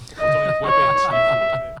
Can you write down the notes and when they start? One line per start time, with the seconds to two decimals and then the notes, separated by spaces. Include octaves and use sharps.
0.20 D#5
0.66 C#5
1.12 E5